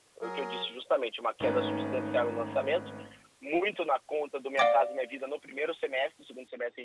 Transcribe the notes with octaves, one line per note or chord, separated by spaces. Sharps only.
F#3 G#4 A#4
G#1 D#3 A3 C#4 D#4 B4
D5 F5 F#5 D6 A#6 D7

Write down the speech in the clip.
Foi o que eu disse justamente, uma queda substancial em lançamentos, muito na conta do Minha Casa Minha Vida no primeiro semestre, no segundo semestre a